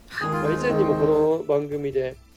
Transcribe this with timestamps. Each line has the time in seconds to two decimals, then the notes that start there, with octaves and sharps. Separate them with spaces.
0.21 D#2 D#3 G#3 G#4
0.32 F4
0.44 D#4
0.56 C4
0.69 D#2 D#3 G#3 D#4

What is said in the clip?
はい、まあ、以前にもこの番組で